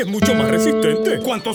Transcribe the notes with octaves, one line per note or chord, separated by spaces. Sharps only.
A3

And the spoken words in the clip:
es mucho más resistente. ¿Cuánto